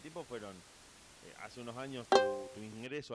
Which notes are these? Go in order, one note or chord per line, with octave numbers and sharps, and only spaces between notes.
G4 C5